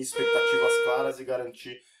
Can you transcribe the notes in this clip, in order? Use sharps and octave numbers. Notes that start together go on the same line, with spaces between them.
A#4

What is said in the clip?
expectativas claras e garantir